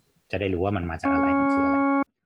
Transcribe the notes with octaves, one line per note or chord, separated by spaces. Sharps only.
C#4